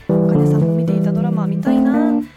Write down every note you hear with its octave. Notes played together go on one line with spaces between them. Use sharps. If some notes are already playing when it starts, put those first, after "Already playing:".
E3 G3
D3 F3
E3
E3 G3
A3 C4
A#3 D4